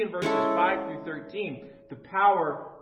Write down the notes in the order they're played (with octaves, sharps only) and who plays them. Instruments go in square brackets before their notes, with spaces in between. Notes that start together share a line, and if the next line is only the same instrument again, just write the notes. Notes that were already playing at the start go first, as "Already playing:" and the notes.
[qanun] G#3 C#4 E4 A4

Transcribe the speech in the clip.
in verses 5 through 13 the power